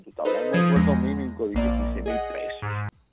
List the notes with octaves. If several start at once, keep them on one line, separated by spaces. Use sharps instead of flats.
D#4 A4 B4 C5 D#5
F3 D#6 G#6
E2 G#3 A#6
A#1 A#3 D5
G#4 D#5 F#5
G#2